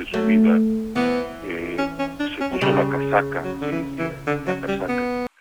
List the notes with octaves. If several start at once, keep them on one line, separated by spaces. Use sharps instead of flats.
F#3 A3
E3 B3
C#4
C#4
D4
C#4
F#3
C#3 G3
F#3
D3
E3
E3
D3
F#3
G3
B3